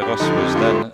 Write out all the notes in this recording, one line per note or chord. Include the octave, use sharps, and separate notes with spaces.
G2 G4
D3 F3 D#4
F2 G4
D3 A3 F4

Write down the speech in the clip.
Erasmus den